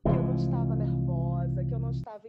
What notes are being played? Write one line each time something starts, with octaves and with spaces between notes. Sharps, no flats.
C2 E3 F3 G#3